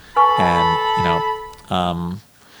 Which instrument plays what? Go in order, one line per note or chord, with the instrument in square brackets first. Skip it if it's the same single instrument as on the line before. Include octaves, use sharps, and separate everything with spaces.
[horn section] A4 A5 B5 [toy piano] B4 G#5 C#6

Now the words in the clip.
And, you know, um,